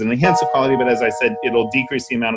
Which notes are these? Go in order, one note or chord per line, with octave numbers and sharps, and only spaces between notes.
A#4 D#5 F#5 A#5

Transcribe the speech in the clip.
it enhance the quality, but as I said, it'll decrease the amount